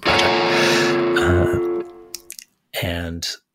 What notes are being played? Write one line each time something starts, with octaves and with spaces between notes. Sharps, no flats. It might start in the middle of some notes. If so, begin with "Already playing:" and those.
F4 A4 C#5 F#5 G#5 A#5